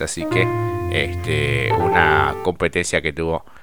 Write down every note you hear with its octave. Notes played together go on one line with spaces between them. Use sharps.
D#4
A#2 F4
A2
G2
F2
G2
F2
A2
A#2
A2
F2 A4
G2 G4
A4
G2
G4
F2
G2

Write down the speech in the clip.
Así que este, una competencia que tuvo